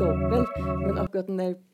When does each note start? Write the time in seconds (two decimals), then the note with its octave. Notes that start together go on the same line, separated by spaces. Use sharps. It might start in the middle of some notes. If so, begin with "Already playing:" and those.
Already playing: D#2 C#3 F#3 C#5 E5
0.56 D#2 C#3 F#3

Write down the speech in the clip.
dobbel. Men akkurat den der,